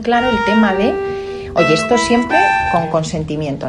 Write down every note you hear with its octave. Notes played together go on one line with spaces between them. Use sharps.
A#4 A#5
G4
A3 E5
E4 B5
G5 A5